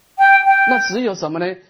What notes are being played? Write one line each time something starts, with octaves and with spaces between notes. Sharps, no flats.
G5
G5